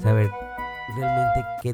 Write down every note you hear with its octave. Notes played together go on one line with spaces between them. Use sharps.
B4
F#5
B5
F5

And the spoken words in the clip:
saber realmente qué